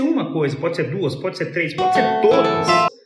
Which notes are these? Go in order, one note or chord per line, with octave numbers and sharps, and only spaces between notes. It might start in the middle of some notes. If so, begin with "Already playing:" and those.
F#4
A3
E3 E4
A4
F4 E5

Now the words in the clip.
uma coisa, pode ser duas, pode ser três, pode ser todas,